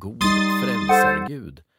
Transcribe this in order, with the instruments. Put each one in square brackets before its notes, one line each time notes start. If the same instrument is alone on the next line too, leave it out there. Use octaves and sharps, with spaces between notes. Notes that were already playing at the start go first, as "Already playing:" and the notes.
[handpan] G3 D#4 [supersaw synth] C6 D#6 A6
[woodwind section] A4 C5 [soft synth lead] F#5